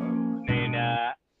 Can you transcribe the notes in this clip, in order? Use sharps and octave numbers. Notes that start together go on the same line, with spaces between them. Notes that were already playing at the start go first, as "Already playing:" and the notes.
Already playing: F3 A#3 C#4
B2 G#3 B3 D4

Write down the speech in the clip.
niin ää,